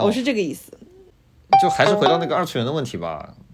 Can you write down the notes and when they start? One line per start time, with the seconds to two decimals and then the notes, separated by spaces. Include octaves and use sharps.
1.53 G5
1.86 G#3
2.06 F#4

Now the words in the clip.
我是这个意思。就还是回到那个二次元的问题吧。